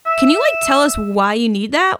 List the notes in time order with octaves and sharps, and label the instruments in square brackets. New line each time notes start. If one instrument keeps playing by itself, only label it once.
[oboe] E5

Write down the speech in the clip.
can you like tell us why you need that?